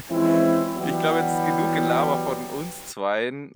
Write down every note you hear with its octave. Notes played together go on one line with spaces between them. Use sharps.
E3 F3 G#3 C4 C#4 E4
E3 F#3 G3 B3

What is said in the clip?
Ich glaube, jetzt ist genug Gelaber von uns zweien.